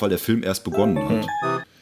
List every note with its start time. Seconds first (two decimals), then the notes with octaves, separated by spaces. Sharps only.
0.72 G4 E5 F5
0.96 D#3 C#5 A5
1.28 G#5 G#6 A6
1.42 C3 E3 D#6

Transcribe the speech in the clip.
weil der Film erst begonnen hat. Ja.